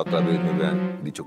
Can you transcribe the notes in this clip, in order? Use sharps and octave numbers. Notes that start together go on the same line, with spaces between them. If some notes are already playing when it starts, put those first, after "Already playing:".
F3 F#3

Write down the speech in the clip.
otra vez me habían dicho